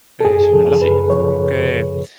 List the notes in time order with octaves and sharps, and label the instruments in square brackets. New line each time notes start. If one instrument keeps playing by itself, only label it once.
[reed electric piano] A4
F#2 G#4
C#3 F3 A4
F#2 B4
C#3 F3 C#5